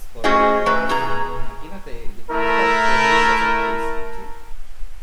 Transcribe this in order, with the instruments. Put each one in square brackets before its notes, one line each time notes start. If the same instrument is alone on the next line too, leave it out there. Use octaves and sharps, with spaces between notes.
[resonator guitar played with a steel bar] A3 C#4 F#4 G#4 C5 D#5
A3 B4 E5 A#5
B2 G#4 A#5
[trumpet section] A3 E4 A#4